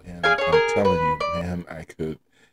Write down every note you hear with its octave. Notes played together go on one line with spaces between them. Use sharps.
G#4 D5 F5 G#5
G#4 C#5
G#4 A#4
B4
D5